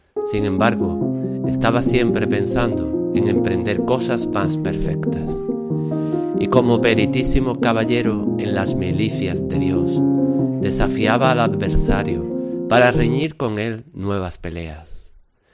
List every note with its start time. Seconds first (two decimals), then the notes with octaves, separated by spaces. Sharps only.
0.16 G#4
0.38 C#4
0.58 G#3
0.80 F4
1.01 C3
1.23 G3
1.44 C3
1.65 C#4
1.86 A#2
2.08 G3
2.29 A#2
2.50 C4
2.71 D#4
2.93 F3
3.14 A#2
3.36 A#3
3.57 F3
3.78 A#3
3.99 F3
4.21 D#4
4.42 D#3
4.64 G3
4.85 D#3
5.06 A#3
5.27 G4
5.48 A#3
5.70 D#3
5.91 D#4
6.12 F4
6.34 G3
6.55 A#2
6.76 C4
6.98 C#3
7.19 F3
7.40 C#3
7.61 A#3
7.83 D#4
8.04 G#3
8.26 A#2
8.47 C4
8.68 C3
8.90 D#3
9.11 C3
9.33 G3
9.53 C#3
9.75 F3
9.96 C#3
10.18 C4
10.39 C3
10.60 G3
10.81 C3
11.03 A#3
11.23 D#3
11.45 G3
11.66 D#3
11.88 A#3
12.09 F3
12.30 C4
12.52 F3
12.73 G4
12.94 D#3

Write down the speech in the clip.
sin embargo, estaba siempre pensando en emprender cosas más perfectas y como peritísimo caballero en las milicias de Dios, desafiaba al adversario para reñir con él nuevas peleas.